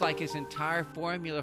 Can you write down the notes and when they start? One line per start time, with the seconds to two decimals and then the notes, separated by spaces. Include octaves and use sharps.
0.02 G3 A#4
0.30 A#5
0.56 E6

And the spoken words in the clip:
like his entire formula